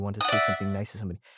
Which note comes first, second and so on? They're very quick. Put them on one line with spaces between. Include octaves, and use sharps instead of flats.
D#6 F#5 D5 E5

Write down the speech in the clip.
want to say something nice to somebody,